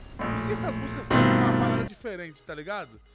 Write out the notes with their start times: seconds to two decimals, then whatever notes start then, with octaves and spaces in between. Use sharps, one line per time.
0.19 A#1 A2
1.10 G2 B2 D#3 A3 C4 F4